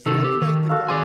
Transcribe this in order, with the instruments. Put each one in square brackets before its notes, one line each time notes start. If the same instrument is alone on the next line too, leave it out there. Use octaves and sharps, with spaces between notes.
[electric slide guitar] C3 D#3 [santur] A4
[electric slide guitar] G4
D#3
[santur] F#4 A4 F5
[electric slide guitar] D#3 G#4 G#5 [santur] D5 C6